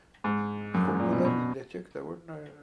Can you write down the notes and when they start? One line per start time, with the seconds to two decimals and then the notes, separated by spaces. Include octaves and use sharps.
0.24 G#2
0.74 F#2
0.87 G#2
1.00 A#2
1.12 B2
1.25 B2